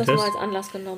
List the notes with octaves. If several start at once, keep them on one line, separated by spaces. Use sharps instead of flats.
C6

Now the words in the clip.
hast das nur als Anlass genommen.